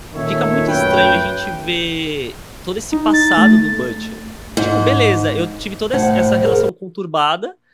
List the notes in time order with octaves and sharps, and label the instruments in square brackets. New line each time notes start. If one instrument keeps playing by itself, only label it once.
[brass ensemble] A#2 D#3 C#4 A4 C#5 E5
F#2 F#3 A3 C#4 B4 G5
[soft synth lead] D#4
A6
A3
[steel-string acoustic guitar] G#2
[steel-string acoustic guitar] A2 F#5 [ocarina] C5
[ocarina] G#4 [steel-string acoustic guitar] A#4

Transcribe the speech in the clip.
fica muito estranho a gente ver todo esse passado do Butcher. Tipo, beleza, eu tive toda essa relação conturbada,